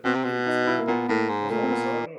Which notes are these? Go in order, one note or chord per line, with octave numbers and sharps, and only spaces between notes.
B2 C4
C3
B2
D#4
E4
A#3
A#2 B3
A2 A#3
G#2
A#2 A3
C4
B3